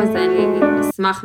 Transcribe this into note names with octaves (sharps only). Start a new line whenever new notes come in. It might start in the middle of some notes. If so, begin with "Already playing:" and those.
Already playing: A3
F#4
G#3
D4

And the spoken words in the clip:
אז אני אשמח